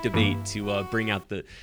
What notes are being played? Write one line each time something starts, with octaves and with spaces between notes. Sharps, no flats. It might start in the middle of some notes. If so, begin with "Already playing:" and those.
Already playing: E4
G2 E3 A#3
F#4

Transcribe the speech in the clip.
debate to uh, bring out the